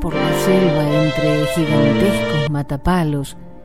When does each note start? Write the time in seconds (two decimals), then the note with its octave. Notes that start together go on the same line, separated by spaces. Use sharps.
0.12 D3 G3 C4 F4 A#4 D5
0.88 C5 E5
1.65 A#2 A3 E4 A#4 D5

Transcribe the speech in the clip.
por la selva entre gigantescos matapalos